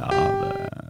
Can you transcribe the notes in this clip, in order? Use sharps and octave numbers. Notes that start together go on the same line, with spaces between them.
G4